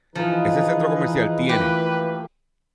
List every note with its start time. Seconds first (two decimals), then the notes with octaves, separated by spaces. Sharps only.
0.15 E3 F3 D#4 G#4 B4
1.49 A3 A#3 G4 B4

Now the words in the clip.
ese centro comercial tiene